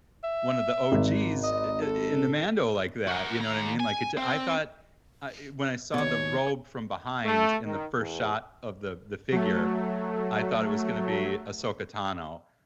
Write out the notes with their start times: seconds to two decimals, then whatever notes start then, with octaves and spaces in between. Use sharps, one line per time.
0.24 E5
0.92 G#1
1.44 D#5
1.82 A4
3.08 F#4 A#4
3.39 D#2 A#5
3.80 G#5
4.17 C4
5.94 D#2 B2 C#5
7.25 A3
7.65 D#3
7.96 E2
9.32 F#3 A3